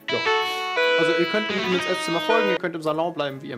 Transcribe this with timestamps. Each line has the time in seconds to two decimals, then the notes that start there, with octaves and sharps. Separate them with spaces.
0.09 E4
0.25 F#4 A4
0.76 E4 B4
1.50 G#3
1.57 A3
1.64 B3
1.72 C#4
1.79 D#4
2.30 B4